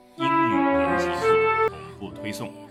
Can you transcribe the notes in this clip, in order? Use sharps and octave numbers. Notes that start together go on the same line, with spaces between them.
E4
C#4
F3
A4